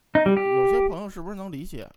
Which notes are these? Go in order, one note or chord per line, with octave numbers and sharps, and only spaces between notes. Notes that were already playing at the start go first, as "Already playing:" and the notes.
D#4
G3
G4